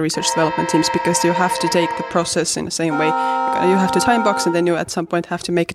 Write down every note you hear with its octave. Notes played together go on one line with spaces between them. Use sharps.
A#3 E4 C5 A#5
C4 A#4